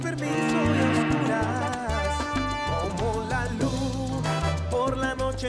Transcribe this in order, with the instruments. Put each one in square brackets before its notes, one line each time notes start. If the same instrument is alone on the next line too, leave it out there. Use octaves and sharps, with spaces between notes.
[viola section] D#3 A#3 F#4
[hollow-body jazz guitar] F2
D#3
D5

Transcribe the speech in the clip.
permiso y a oscuras, como la luna por la noche